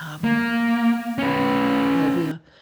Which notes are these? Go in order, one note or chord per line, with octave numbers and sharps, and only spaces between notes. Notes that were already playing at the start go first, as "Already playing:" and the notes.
A#3
C#4 B4